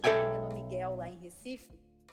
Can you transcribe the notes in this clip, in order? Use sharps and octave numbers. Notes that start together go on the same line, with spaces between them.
B1 A4 C5 E5 G5 G#5